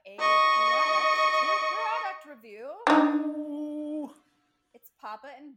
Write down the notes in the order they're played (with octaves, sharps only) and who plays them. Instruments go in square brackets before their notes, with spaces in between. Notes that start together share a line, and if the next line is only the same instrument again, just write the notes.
[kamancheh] D#5 C#6
[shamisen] D4 D#4